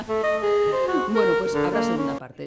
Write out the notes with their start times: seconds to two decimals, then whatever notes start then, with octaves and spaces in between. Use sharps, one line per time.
0.09 A3
0.24 D#5
0.43 G#4
0.73 C5
0.88 F#4
1.15 A#4
1.54 D3
1.72 A#3
1.98 C#4